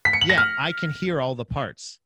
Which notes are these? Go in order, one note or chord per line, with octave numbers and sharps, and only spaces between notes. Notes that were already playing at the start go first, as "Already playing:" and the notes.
B6
C#7
F#7
A#6
F6